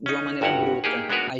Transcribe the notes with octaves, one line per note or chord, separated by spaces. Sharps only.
C#4 D#4
G1 G2 F#4 G4 C#5 F#5
A#3 D#4 G4 G#4
G#3 B3 D4 F#4 A#4 B4